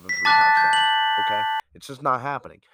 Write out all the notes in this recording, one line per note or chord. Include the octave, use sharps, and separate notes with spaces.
B6
A5 D6 F#6 A6
A6
G6
F#7